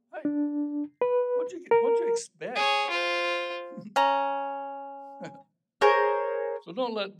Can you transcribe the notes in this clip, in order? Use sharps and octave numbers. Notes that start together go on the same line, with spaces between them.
D4
B4
A#4
G#4 C#5
F4 C5
C#4 A#5
G#4 A#4 C5 C#5